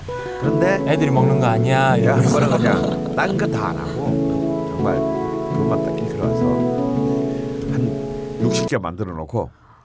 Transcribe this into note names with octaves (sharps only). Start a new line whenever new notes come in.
B4
F#4
C#3 E3 A3 E4
C#4
C#4
B3
B2 F#3 A3
C#3 F#3 A3
C#3 E3 A3 B3
C#3 E3 A3
C#3 E3 A3 C#4
E4
C#3 A3 F#4
E4
F#4
E4
C#3 E3 A3
B2 A3 E4
B3
B3
C#4
C#3 A3
C#3 A3
B2 F#3 A3 E4